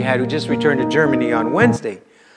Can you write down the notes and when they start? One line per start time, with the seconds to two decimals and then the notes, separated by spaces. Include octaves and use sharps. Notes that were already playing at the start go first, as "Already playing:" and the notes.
Already playing: A#2 G3
0.21 A#3
0.49 A#3
0.77 D#4
1.05 D#4
1.33 D#4
1.61 A#2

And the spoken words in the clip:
had, we just returned to Germany on Wednesday,